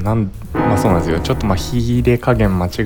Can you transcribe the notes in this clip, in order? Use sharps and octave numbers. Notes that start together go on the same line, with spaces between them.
G#1 D3 B3 C4 D#4 G#5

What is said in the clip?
なんまあそうなんですよ。ちょっとまあ火入れ加減間違